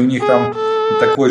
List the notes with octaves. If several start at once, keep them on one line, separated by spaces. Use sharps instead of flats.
G#4
A4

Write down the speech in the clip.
у них там такой